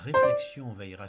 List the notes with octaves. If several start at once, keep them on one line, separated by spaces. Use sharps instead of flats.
C5
D5